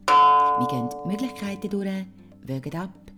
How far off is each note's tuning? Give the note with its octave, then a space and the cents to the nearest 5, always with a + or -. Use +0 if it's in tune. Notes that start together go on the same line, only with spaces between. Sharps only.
D3 -15